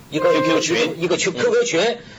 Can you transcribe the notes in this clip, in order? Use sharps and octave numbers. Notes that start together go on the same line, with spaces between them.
C5
A#3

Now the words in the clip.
一个 QQ 一个群一个群 QQ 群，